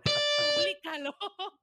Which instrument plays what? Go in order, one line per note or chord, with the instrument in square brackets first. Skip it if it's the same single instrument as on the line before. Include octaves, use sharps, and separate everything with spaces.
[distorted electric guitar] D5